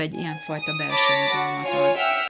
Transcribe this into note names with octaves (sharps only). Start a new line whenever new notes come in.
G#5
D#6
C#5 A5 B5 D6 A6 A#6
F#4
F4 C#5 G#5
E5 F#5 G5 E6 F6